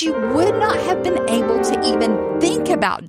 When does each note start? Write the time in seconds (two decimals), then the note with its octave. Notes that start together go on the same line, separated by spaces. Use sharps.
0.06 A3 C5
0.14 A#4
0.22 A2 A4
0.40 D4 A4
0.52 A#4
0.57 A2
0.62 C5
0.74 G3 D5
0.91 C3
1.08 A#3 C5
1.25 D4
1.33 A4
1.41 C4 G4
1.58 A3 F#4
1.75 D#4 G4
1.84 C5
1.92 A3 A#4
2.09 G3
2.26 D#3
2.43 A#3
2.60 D4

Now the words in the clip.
you would not have been able to even think about